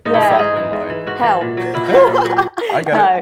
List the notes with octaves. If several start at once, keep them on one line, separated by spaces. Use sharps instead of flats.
G#2 D#4
E4
E3 G#4
D#4
G#2 G#4
E3
G#2
E3
G#2 F#4
E3
A#2
F#3
A#2 E4
F#3
A#2
F#3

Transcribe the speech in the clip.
What's that been like? Hell. I No.